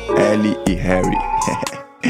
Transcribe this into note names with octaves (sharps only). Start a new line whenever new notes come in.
D4 F4 G#4 D5
C#5
C#5
F#5
G#5
A5
G#5
A5
B5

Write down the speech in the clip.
Ellie e Harry.